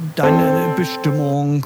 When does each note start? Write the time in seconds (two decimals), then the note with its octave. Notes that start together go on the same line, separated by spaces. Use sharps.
0.23 C4 A4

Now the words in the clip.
deine Bestimmung.